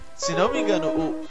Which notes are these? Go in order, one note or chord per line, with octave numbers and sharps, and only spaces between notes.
C#5
G#4
B4
D#4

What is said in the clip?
Se não me engano, o,